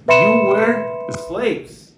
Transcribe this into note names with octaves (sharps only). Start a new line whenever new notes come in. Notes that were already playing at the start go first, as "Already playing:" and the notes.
B4 E5 B5 C6 C#7 E7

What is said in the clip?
You were slaves